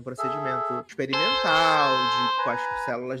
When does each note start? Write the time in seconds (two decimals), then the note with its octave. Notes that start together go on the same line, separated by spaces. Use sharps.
0.18 G#4 A4 E5
1.13 A4 C5 G#5 A5
2.38 B4 G#5 A#5